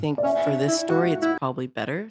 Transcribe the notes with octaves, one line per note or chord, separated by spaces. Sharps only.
D5
C#4 E5
D4
E4
F#4 F#5
E4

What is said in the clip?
think for this story, it's probably better.